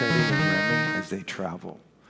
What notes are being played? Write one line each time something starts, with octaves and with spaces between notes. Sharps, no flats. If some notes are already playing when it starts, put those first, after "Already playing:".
Already playing: C#4
E3
D#3
C#3 D#4
D#3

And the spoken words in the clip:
Eddie and Remy as they travel.